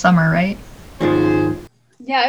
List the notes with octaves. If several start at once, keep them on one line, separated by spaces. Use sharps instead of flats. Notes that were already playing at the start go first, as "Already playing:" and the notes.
D#2 G#2 G#3 C#4 F4 G#4 C5 A6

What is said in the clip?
summer, right? Yeah,